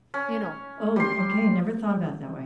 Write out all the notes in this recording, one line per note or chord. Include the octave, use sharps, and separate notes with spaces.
C#4
G3 C6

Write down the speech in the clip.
You know, Oh, okay. Never thought about it that way.